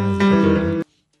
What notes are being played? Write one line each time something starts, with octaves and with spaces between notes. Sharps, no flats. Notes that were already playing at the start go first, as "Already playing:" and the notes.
Already playing: G3
G3
E3
D#3
E3